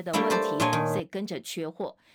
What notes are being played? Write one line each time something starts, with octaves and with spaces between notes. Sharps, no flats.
G3 A3 A#3 D4 E4
B4 C5 D5 A5
A#2 D4 F4 C#5 G#5
D#3